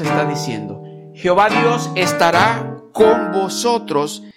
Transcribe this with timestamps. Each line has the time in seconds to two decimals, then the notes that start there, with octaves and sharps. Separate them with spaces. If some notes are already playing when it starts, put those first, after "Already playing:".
0.04 D3 D#3 G3 D4 G4
1.49 D#3 F3 B3 C#4 G5 A5
2.00 A#3 D4
2.33 C3 A3 A#3 F#4
2.99 G#3 D#4 F4 A4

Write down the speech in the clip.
está diciendo. Jehová Dios estará con vosotros